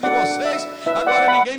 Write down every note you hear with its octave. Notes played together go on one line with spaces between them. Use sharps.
D4 F#4 A4 D5 F#5
E5
E4 B4 E5
D5 F#5
F#5 B5